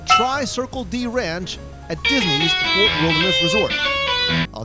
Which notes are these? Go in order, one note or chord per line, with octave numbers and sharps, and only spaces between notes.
F#5 E6 E7 F#7
A#4
G#4
F#4
E4
E2
E4
C5
D4
C#5
B4
E2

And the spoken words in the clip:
Tri Circle D Ranch at Disney's Fort Wilderness Resort. I'll